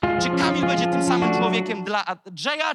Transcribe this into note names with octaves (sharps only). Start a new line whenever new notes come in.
G#3 F4
F3
C#4
F3
G#3 F4
F3
C#4
F3
A3 D4 F#4
F#3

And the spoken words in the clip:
Czy Kamil będzie tym samym człowiekiem dla Andrzeja?